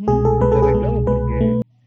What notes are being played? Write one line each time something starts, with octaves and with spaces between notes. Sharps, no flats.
C2 B2 G#3 G#4
A4
C2 B2 G#3 B4
A4
G#4
C2 B2 G#3
C2 B2 G#3 B4
B2 A3